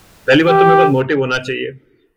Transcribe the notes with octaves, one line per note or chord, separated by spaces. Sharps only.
G4